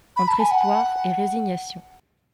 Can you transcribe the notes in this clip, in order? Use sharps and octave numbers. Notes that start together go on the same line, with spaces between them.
B5
A5
G#5
F#5